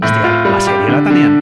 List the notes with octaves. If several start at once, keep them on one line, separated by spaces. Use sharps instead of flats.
A2
F4
G3
G4
D3
D3